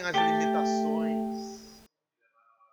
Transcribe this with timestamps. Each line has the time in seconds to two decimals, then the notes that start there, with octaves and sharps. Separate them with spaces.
0.14 A3 G4 G5 A5